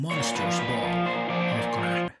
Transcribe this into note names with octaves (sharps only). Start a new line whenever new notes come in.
A#2 C#5
F3 B4
A#2 B4
F3
A#2 C5
F3 D5
A#2
F3